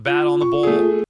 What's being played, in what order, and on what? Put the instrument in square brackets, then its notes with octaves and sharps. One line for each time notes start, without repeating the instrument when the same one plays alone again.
[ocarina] F4
[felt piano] C#6
A3 G#4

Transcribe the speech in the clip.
bat on the ball,